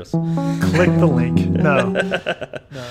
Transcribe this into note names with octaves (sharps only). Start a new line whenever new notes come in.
E3
C#4
F#2
E3
B3
F#2
F#3
G4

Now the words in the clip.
us. Click the link. No, no